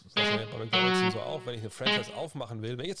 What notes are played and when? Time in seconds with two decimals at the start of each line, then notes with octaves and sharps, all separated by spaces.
0.17 G#3
0.73 F#3
1.87 G#3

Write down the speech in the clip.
wahrscheinlich bei McDonalds und so auch, wenn ich eine Franchise aufmachen will, wenn ich jetzt